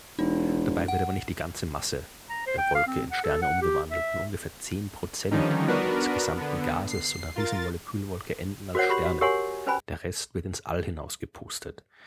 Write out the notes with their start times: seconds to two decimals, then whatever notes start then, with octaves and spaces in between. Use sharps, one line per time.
0.19 E1 D#4
0.88 F#5
2.30 A#5
2.46 C5
2.58 G5
2.75 F5
2.87 C4
3.11 F#5
3.24 A4
3.42 F#5
3.62 G4
3.91 E5
5.31 D3 D#3 F3 G3 C#4 D#4
5.67 B3 D4 F#4 A#4 B4
6.37 D3 B3
6.89 C7
7.36 F4 A#4 A6
8.75 F#4 A#4 C5 C#5 F#5
8.89 G4 B5 C6
9.05 F#4
9.21 G4 A#4 C#5 F#5 G#5 C6
9.66 C#4 B4 C5 G#5 B5